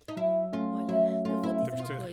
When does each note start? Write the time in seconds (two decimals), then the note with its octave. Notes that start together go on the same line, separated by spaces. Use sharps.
0.08 D#4
0.17 F#3 E4
0.53 A3 C#4 F4
0.89 F#3 E4
1.25 A3 C#4 F4
1.43 E4
1.62 B2
1.79 F4